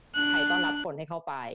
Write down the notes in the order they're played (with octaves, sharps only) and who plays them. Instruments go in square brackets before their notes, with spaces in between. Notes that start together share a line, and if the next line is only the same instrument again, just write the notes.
[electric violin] D4 F#6